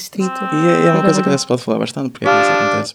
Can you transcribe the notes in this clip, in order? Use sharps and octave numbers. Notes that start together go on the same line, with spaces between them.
C4
F3 D4 G4 F5 F6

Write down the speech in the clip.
estrito. e é, é uma coisa que acontece. se pode falar bastante, porque é que isso acontece,